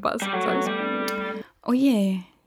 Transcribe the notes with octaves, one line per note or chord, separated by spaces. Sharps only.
G3
F#3 A3
A3
F#3 B3
G3
D4
C4
B3
A3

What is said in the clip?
paz, ¿sabes? Oye,